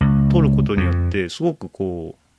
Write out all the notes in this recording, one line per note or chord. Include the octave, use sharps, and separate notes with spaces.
C#2
F2